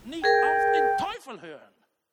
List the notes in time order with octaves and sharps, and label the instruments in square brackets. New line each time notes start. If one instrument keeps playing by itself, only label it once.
[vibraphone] G#4 A#4 [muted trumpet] G5